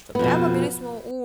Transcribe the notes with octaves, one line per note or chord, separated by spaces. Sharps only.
F2 B2 F3 B3